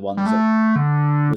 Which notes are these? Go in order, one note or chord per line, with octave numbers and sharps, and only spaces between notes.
G3
A3
D3